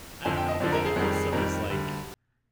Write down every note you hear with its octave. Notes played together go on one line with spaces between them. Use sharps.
F2 D3 F3 G#5
G5
D#5
F2 D3 F3 D5
A#4
G#4
F2 D#3 G3 G#4
G#4
F2 D#3 G3 A#4
D2 D3 G3